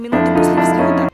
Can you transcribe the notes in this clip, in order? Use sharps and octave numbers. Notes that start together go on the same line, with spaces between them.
F2 D4 E4
D3 D#4 F4
F2 D4 E4
E4
F2 C#4 D#4